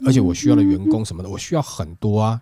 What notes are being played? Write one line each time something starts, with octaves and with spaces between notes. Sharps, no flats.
C4
D4
D#4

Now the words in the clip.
而且我需要的员工什么的，我需要很多啊。